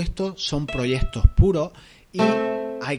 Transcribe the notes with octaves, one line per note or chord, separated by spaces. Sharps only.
E5
A3 C4 E5